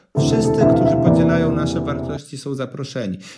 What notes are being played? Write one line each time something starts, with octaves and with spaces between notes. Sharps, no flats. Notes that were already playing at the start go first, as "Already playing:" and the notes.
E1 D2 C3 E3 A4
A4
A4
E1 D2 C3 E3 E5
F5
E5
E2 C3 E3 A#3 D5